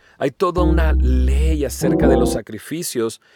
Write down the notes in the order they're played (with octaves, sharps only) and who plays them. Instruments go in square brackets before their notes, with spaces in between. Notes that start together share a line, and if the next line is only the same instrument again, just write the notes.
[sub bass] C2 [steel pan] D#3
[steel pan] D#3 E3 F#3
[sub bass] B1 [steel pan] E3 A#3 C4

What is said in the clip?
hay toda una ley acerca de los sacrificios